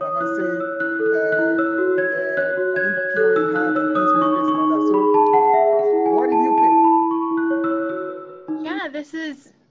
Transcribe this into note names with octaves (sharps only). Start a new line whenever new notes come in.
C#5 D#6
E4 F#6
C#5 F#6
C#5 E6
E4 F#6
A4
F#6
A4
F#6
E4
C#5 E6
F#4
C#5 G#6
C#5
C#5 F#6
F#4
C#5 G#6
C#5
A4 F#6
D#4 E6
D#4 F#6
C#5 E6
C#5 D#6
D#4
C#6
D#4
C#6
D#4
G#4
G#4 B5
G#4 A5
G#4 F#5
G#4 E5
G#4
F#5
E4
G#5
G#4
E4 A5
E4
A5
E4
B5
E4
E4 C#6
E4
F#6
C#5
E6
C#5
F#4 E6
B4
B4
D#4